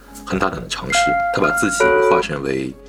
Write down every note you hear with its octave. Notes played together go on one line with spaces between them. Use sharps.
F5 F6 C7
F6
F#4 A4 C#5 B5 F#6 D7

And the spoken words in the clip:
很大胆的尝试，他把自己化身为